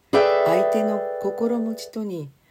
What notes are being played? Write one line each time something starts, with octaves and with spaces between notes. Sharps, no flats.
G#4 A4 B4 D5 E5 G5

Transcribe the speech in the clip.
相手の心持ちとに